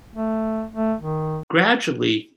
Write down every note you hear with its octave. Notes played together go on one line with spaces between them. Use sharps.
A3
A3
D#3